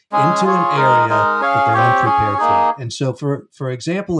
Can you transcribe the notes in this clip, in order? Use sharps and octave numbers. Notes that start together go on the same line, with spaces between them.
G#3 C#4 G#4
F4 G#4 C#5
G#3 D#4 A#4
G#3 D#4 A#4
C#4 G#4 C#5 F5
C4 G4 C#5
C#4 G#4 C#5
A#3 D#4 G#4